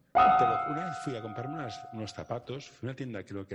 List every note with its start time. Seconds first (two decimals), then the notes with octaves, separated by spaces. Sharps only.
0.15 F5 F#5 D#6 E6